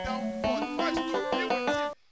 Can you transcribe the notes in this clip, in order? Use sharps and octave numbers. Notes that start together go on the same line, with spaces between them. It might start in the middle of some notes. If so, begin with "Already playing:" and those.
Already playing: F#3
A3
A3
A3
A3 B3
D4
B3
D4
C4 E4
E4
C4
E4
D4 G4
C5
C4 B4
A4
B3 C5
B4
D4 D5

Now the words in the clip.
them forth. First, to be with him.